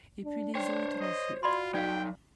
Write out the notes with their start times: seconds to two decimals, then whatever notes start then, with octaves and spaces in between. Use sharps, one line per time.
0.25 D4
0.55 D4 C5 C#5 G5
1.01 D#5
1.43 F4 F#4 D5 B5 C6
1.74 F#3 D#4 D5 F5 G5